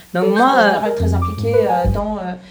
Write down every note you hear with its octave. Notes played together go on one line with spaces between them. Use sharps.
A4
G6
C5
G#5
A#4
F2
D6
G#2
B4
G#5
G2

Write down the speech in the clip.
Donc moi, en général très impliqué dans,